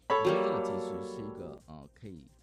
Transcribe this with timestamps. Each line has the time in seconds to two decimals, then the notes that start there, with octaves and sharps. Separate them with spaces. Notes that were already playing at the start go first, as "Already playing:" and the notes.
0.10 A4 C#5 B5
0.25 F#3 G3 A#3